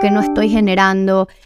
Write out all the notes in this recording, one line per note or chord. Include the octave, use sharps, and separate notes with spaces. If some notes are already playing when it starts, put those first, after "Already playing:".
Already playing: G4 G5
D4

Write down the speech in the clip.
que no estoy generando